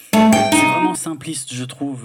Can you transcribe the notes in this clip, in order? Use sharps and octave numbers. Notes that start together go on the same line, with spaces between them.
A3
G5
D#4